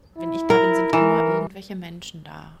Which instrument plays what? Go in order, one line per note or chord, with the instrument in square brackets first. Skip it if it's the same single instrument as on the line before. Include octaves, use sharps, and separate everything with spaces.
[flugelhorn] E4
[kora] A#4
[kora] E3 [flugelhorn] A#4